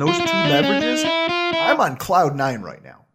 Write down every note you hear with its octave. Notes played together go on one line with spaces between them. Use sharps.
F4
F4
E4
D4
C#4
D#4
E4
F4
E4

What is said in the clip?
those two beverages. I'm on cloud nine right now.